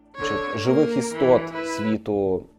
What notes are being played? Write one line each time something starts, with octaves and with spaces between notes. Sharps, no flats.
D3 C#5
A#3 A#4
E3
E4 B4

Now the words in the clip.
чи живих істот світу